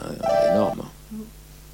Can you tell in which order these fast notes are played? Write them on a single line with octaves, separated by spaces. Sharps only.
E5 G5 D5